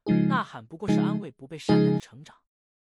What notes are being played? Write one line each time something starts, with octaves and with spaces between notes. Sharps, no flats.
C#3 F3 G#3 D#4 G#4
C#3 F3 G#3 D#4 G#4
C#3 F3 G#3 D#4 G#4